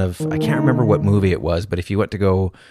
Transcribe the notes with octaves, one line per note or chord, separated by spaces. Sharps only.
D#3
D#3
A3
D#4
D3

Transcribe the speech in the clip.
of I can't remember what movie it was, but if you went to go